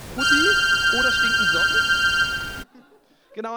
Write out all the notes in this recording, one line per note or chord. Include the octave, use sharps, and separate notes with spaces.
F6 G6